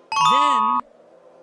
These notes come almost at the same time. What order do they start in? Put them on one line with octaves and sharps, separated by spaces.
A5 C#6 B5 D#6